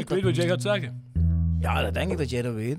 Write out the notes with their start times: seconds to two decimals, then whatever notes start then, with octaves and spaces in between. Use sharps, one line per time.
0.23 B2
1.16 E2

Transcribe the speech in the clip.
Ik weet wat jij gaat zeggen. Ja, dat denk ik dat jij dat weet.